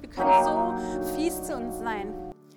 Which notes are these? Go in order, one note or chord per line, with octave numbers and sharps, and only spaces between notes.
F#3 A#3 D#4 G4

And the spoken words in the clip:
Wir können so fies zu uns sein.